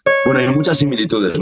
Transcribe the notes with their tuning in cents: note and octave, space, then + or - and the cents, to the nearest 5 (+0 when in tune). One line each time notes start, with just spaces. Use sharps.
C#5 -15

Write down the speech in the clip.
Bueno, hay muchas similitudes.